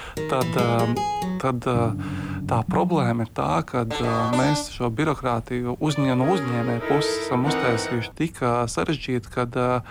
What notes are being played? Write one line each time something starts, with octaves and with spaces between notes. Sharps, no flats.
D#3
E3
G#3
G#3
G#4
F#3
G1 F#2 C#3 D4
F#3
D3
B2
D4
D5
C#4 G#4 A#4
D#4 E4 A4 A#4
E3 C4 D#4 A#4 F#5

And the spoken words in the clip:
tad, tad tā problēma ir tā, ka mēs šo birokrātiju uzņē, no uzņēmēja puses esam uztaisījuši tik sarežģīti, ka